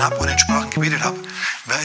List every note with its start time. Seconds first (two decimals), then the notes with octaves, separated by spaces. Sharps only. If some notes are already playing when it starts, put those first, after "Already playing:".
Already playing: B2
0.11 C#5
0.21 E2
0.30 F#5
0.49 A3 G#5
0.77 D#3
1.04 F#3